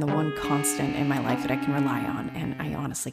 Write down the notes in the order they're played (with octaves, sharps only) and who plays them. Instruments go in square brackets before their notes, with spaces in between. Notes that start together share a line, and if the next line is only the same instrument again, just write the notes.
[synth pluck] C#3 G3 B3 [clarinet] G#4
[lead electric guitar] C3 F#5 [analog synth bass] D4
[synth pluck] B3 [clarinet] C#4